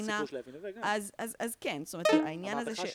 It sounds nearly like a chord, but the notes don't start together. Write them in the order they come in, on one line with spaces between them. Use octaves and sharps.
D#5 A4 D#4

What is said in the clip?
מהסיפור של אפי נווה גם. אז, אז, אז כן, זאת אומרת, העניין הזה המהפכה ש...